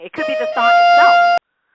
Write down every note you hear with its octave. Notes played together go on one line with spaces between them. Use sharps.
D#5
F5